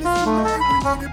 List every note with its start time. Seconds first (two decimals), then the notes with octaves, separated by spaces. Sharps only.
0.05 F4
0.26 A3
0.44 A4
0.60 B5
0.84 C#4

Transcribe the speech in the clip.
it's too late, we need to